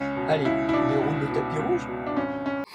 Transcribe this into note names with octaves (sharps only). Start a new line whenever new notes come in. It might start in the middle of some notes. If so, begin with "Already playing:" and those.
Already playing: C#2 C#4
B2
C#2 E4
E4
B2 D4
C#2
B2
C#2
B2
D4
G#1 C#4
C#4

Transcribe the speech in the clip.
Allez, je déroule le tapis rouge.